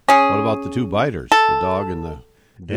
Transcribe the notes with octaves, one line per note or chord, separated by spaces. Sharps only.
C#4 G#4
A4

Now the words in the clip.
What about the two biters, the dog and the dude?